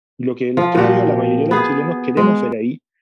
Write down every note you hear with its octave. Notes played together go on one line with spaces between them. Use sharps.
F3
A#2 F3 F#4 G4
B3 G#4
G#3